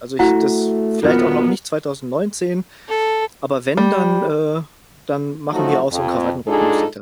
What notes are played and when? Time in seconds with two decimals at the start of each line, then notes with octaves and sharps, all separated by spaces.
0.19 A3 E4 F#4 F#5
1.03 D#1 B3 F4 F#4 A#4
2.88 A4
3.77 G3
5.52 F3 F#3 A3 D#4 F#4
5.91 F2
6.48 G#3 D4 D#4 F4 G#4 A4